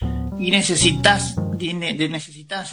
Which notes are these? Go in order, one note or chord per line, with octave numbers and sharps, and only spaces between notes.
D2 A2 F3 B3
G3
D#1 B2 F#3 C#4
G2 D#3 F3 G#3